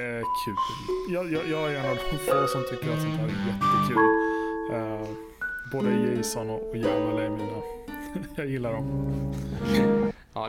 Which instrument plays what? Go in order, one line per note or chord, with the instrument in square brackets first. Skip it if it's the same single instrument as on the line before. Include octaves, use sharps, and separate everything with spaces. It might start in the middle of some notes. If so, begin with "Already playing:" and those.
[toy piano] B5
C6
F#4
[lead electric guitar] F#4
[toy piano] C#5
B4 C5 D#6
[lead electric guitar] D#3
G2
[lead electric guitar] G2 D3 [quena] D6
[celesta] E4 A4 A5 B5 C#6 G#6
F#6
[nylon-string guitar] G#3 D4
A3
D#4 G4 B4 C#5
B3 A#4
D4
[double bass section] C2 C#3
C#2 F#2 D#3 G#3 A#3